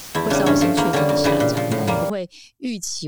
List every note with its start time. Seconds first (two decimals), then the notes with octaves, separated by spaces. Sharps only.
0.15 E2 E4
0.30 C#3 G3 D4
0.46 G2 C#4
0.61 F3 A3
0.77 E2 A#3
0.93 D3 G3 C#4
1.09 F2
1.24 C#3 E3 G3
1.40 A#2
1.57 F3
1.72 A2
1.87 G3 A#3